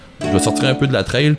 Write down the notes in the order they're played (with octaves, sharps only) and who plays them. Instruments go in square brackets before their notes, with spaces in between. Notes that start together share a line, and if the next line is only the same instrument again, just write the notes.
[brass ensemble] A3 D4 [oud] E4 F#4